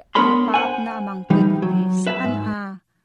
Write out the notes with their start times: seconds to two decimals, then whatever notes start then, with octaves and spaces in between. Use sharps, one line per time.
0.15 B3 D4 A#4 C#5 B5 C6
0.54 C5 F#5 G#5
1.30 E3 G3 D#4
1.62 F#3
2.07 B4 E5
2.24 G#2